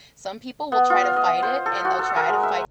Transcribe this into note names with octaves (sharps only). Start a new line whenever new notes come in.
B3
F4
F5
D#5
C5
A4
F#4
A4
A#4
G#3
E5